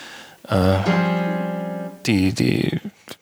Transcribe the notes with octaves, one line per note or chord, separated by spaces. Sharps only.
F3 G3 C4 C#4 G#4